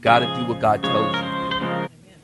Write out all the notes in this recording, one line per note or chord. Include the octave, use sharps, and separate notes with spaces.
C#3 F3 G#3 G#4
C#3 F3 G#3 C#5
A#4
C5
C5
C#3 F3 G#3 A#4